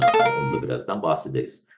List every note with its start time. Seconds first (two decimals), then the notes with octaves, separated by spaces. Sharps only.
0.02 F5
0.08 D#5
0.14 A4
0.20 F5
0.25 A#4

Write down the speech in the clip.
hani onu da birazdan bahsederiz.